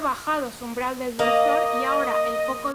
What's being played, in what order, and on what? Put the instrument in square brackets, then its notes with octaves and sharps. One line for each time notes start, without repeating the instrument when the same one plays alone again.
[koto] A#3 [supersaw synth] D#5